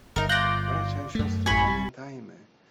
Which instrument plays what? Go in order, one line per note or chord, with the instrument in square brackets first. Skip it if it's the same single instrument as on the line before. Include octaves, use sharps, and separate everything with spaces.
[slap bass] G1 [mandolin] D#4 A#4
[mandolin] F4 D5 [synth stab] F#6 G6 A#6
[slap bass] F#2 A3
[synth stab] A1 G#5 [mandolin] B5 C#6
[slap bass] G3